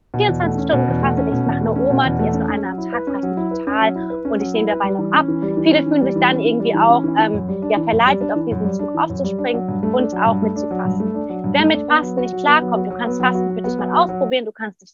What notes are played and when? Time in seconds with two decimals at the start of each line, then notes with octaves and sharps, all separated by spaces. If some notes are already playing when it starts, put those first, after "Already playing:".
0.14 B2
0.28 E2
0.43 A3
0.58 C#4
0.73 B2
0.88 E2
1.02 A3
1.17 C#4
1.32 B2
1.46 E2
1.61 A3
1.76 C#4
1.90 B2
2.05 E2
2.19 A3
2.34 C#4
2.48 C#4
2.64 F#3
2.78 E4
2.92 B4
3.07 C#4
3.23 F#3
3.37 E4
3.51 B4
3.67 C#4
3.81 F#3
3.95 E4
4.10 B4
4.25 C#4
4.40 F#3
4.54 E4
4.69 B4
4.84 G3
4.99 E3
5.14 C#4
5.28 E3
5.42 G3
5.57 E3
5.72 C#4
5.86 E3
6.01 G3
6.16 E3
6.30 C#4
6.45 E3
6.60 G3
6.74 E3
6.89 C#4
7.04 E3
7.19 E3
7.34 F#2
7.48 G3
7.62 D4
7.77 E3
7.92 F#2
8.06 G3
8.21 D4
8.36 E3
8.51 F#2
8.65 G3
8.79 D4
8.95 E3
9.10 F#2
9.24 G3
9.39 D4
9.54 F#3
9.69 G2
9.83 A3
9.98 D4
10.12 F#3
10.26 G2
10.42 A3
10.56 D4
10.71 F#3
10.85 G2
11.00 A3
11.15 D4
11.30 F#3
11.44 G2
11.59 A3
11.74 D4
11.88 B3
12.02 F#3
12.17 F#4
12.33 F#3
12.47 B3
12.62 F#3
12.76 F#4
12.90 F#3
13.06 B3
13.20 F#3
13.35 F#4
13.49 F#3
13.64 B3
13.79 F#3
13.93 F#4
14.09 F#3